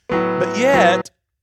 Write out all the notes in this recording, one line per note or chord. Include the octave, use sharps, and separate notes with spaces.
A2 F#3 B3
A2 F#3 B3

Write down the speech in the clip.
But yet,